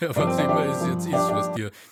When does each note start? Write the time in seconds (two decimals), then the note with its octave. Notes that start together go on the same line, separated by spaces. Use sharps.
0.16 G2 F3 D4
0.27 C4
0.38 D4
0.49 D4 G4
0.81 G2 F3
1.13 D4 G4
1.29 D4 G4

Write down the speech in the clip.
Ja, was immer es jetzt ist, was dir